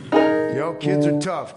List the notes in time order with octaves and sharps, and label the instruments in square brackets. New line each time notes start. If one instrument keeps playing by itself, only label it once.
[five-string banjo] D#4 G#4 A#4
[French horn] D3